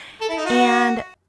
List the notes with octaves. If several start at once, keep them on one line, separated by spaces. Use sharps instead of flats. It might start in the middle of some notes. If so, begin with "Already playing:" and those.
A4
E4
D#4
F#4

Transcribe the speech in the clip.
And